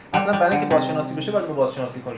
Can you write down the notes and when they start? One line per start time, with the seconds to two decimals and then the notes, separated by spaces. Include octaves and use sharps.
0.14 G3
0.33 G3
0.52 D3
0.71 C3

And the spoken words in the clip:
اصلا برای اینکه بازشناسی بشه باید اونو بازشناسی کنه.